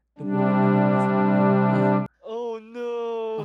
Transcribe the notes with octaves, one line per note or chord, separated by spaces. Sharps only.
C3 G3 D4